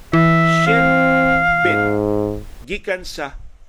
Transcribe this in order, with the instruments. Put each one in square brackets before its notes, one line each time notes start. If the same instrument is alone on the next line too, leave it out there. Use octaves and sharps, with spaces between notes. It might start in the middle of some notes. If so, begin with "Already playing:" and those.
[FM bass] E3 [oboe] E5
[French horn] C4 [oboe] F5
[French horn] G#2